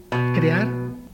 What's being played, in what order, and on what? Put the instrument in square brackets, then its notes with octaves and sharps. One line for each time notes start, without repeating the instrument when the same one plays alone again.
[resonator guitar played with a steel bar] B2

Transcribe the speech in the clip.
crear